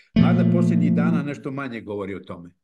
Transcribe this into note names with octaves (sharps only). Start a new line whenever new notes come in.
A#2 F3 A3